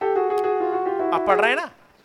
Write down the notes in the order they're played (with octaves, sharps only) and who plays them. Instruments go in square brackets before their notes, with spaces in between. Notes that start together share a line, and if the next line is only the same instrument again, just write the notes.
[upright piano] G4 A4
F#4 G#4
F#4 G#4
F#4 G#4
F4
F#4
F4 G4
E4 F#4
E4 F#4
F#4 G#4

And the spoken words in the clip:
आप पढ़ रहे हैं ना?